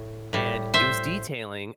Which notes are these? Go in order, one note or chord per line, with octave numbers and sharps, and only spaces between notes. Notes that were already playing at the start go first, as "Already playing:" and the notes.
Already playing: A2
A2 G3
C5 E5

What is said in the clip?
and it was detailing.